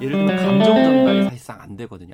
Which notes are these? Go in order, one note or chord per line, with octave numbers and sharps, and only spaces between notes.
G3
F#3
G3
A3
C4
G3